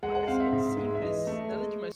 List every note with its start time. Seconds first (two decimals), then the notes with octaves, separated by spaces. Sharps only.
0.03 G#3 F#5
0.15 F#5
0.27 C4 F5
0.40 E5
0.53 G#2
0.77 G#3
0.95 E5
1.02 E3 D#5
1.27 A3
1.52 G#3